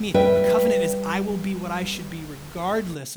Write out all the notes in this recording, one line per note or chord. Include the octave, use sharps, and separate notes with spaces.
G3 B4 E5 G5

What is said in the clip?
me. A covenant is, I will be what I should be regardless